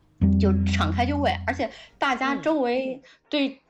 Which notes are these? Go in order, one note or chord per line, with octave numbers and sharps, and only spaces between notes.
F2 G3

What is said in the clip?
就敞开就喂，而且大家周围对。